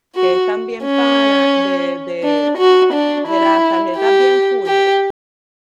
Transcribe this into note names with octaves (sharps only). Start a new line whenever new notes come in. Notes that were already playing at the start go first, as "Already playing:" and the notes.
F#4
C#4
D4
F#4
D4
E4
G4
G4